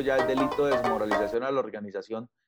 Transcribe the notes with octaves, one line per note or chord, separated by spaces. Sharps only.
D#4 G4 A#4
D4 F4
B4
F#3 D5 D#5
G4 D5 F#5
D#4 C#5 F5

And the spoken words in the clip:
ya es delito de desmoralización a la organización.